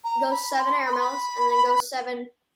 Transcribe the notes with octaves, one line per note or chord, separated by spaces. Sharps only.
A#5
B5
C6
B5
C6
B5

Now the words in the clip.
go seven air mails, and then go seven